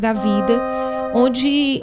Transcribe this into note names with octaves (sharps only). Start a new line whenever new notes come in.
C4 D#5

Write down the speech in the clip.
da vida, onde,